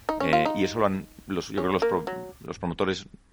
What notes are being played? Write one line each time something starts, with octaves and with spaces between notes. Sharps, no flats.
D#4
C#4
F4
D#4
C#4
A#3
F#3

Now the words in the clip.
Eh, y eso lo han, los, yo creo que los, promotores